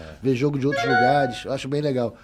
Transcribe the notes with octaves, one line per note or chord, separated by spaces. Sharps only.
C#5
F5
A#4
F#5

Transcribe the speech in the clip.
ver jogo de outros lugares. Eu acho bem legal.